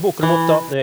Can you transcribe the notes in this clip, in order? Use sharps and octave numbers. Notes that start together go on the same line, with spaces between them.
E3